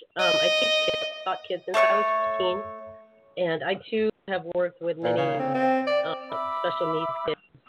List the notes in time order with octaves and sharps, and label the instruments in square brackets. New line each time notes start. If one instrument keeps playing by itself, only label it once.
[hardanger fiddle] D#5
[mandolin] A3 C#5 F5 C#6
[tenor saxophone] A#2
C#3
C4
C4
D5
[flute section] E5 B5 D6 E6